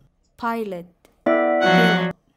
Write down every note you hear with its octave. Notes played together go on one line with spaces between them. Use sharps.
B3 E4 D5 E5 G5
F3 F#3 F#5